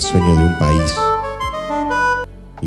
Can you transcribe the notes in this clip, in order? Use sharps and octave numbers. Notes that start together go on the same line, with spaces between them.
G4
B5
F#5
C5
D5
A4
C#5
C6
D#5
D4
B4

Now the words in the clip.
sueño de un país y